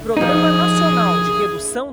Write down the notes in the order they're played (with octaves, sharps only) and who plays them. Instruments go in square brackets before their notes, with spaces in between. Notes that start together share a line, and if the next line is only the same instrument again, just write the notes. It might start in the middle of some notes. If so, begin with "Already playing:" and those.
[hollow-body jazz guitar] F3 D#4 [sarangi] G#4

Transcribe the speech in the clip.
Programa Nacional de Redução